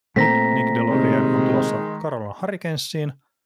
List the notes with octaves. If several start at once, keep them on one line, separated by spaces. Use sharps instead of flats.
A#2 A3 C4 A#5 A#6 B6
C3 D#3 G#3